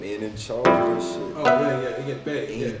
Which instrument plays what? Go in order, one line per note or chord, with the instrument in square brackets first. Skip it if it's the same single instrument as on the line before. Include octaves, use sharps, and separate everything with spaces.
[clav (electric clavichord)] F2 G3 E4
B3 B4 E5